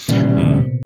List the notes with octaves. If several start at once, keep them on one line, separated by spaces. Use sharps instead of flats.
D#2 A#2 C#3 E3 G3
B2
C3
C3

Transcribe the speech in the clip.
Mhm.